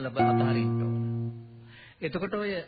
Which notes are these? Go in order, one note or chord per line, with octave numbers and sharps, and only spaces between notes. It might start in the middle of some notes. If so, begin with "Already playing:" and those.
A#2 F4 F#5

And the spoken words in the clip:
අතහරින්න ඕන. එතකොට ඔය